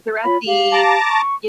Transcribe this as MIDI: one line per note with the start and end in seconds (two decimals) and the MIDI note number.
0.23 0.37 65
0.23 0.37 73
0.23 0.37 83
0.45 0.94 67
0.45 0.94 77
0.73 1.21 81
0.73 1.21 82
0.73 1.21 86
1.09 1.35 85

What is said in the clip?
they're at the you